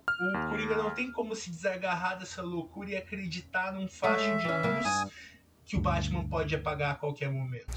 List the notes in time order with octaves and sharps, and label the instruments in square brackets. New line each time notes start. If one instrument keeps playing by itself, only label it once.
[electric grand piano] F6
D#2
[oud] G#3 A3 C#5 [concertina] E5
[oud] E3 C#4
C#3 A#3
[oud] G2 [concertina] G#5 D#6
[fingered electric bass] D2 G2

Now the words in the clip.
o Coringa não tem como se desagarrar dessa loucura e acreditar num facho de luz que o Batman pode apagar a qualquer momento,